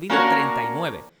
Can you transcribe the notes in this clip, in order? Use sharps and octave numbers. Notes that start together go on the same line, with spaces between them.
A#3 C#4 D4 F#4 A#4 C#5